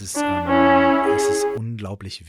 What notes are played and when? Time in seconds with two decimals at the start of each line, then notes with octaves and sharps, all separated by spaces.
0.16 D4
0.47 C#4 E4
1.05 G#4